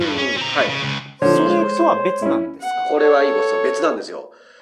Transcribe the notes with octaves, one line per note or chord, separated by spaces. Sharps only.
G2
C#4
C4 A#5
A3 B3
C#3
C#2 C#3
D3 F3 C5 C#5
G#3
C#4 E4
F#5
A4 C#5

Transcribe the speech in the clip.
うんうん。はい。それとは別なんですか？これはいいご質問。別なんですよ。